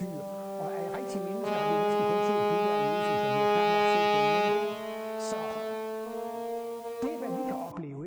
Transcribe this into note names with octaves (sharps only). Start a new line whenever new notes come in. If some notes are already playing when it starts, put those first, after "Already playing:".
Already playing: G3
G#3
A3
A#3
A#3
C4